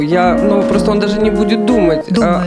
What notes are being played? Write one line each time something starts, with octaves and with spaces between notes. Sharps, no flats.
A#3
D#4
C#4
A#3
F3
G#3
G#3
F4
D#4